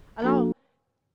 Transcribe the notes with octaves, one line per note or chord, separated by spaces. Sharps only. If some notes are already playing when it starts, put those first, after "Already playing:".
F3 A#3 D4 F#4 A4